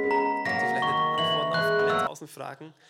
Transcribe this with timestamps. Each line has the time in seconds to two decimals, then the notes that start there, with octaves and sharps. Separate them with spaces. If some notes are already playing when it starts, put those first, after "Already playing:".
Already playing: G#3 B3 C#4 B6
0.11 A#5
0.45 F#3 A#3 A#6
0.82 D#3 C#6
1.18 E3 F#7
1.53 E3 G#3 F#6
1.79 B3
1.89 F#3 A#3 E6